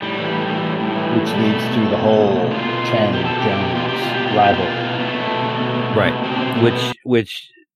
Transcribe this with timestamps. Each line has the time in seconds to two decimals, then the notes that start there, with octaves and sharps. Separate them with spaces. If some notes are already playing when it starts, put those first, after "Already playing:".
0.02 A2 G3
0.18 E3
0.33 A2
0.49 E3
0.64 A2
0.80 A2
0.96 E3
1.11 A2
1.27 B2 A3
1.35 G3
1.42 B2 A3
1.58 B2
1.73 B2
1.89 B2
2.05 B2
2.20 B2
2.36 B2
2.51 B2 F4
2.66 B2
2.82 B2
2.97 B2
3.13 B2 G4
3.25 B2 A4
3.38 G4
3.44 B2
3.60 B2
3.75 B2 F4
3.88 B2 G4
4.01 B2 F4
4.14 G4
4.22 B2
4.28 F4
4.37 B2 G4
4.52 B2 F4
4.68 B2
4.84 B2
4.99 B2 A3
5.15 B2
5.30 B2
5.46 B2
5.62 B2
5.77 B2
5.92 B2
6.08 B2
6.23 B2 C4
6.34 D4
6.39 B2 C4
6.55 B2 A3
6.66 C4
6.70 B2 B3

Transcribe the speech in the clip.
Mm-hmm. which leads to the whole Cheng Jones rivalry. Right. Which, which